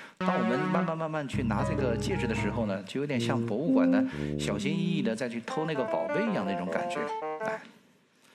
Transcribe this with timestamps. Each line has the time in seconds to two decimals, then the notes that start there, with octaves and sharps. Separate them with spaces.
0.21 F#3
1.33 C2 G#2
1.59 C#5 D#5 B5
1.74 D4 G#4
2.11 A#4 G#5
2.34 A2 A#5 E7
3.15 A#2
3.68 C4
4.13 D2
4.60 G3
5.50 C4
5.74 A3
5.88 E4
6.08 D4
6.26 G#2
6.45 F3
6.66 E2
6.77 F3
6.95 D3
7.09 A4
7.22 D#3
7.40 A3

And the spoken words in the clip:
当我们慢慢慢慢去拿这个戒指的时候呢，就有点像博物馆的小心翼翼的再去偷那个宝贝一样那种感觉。哎，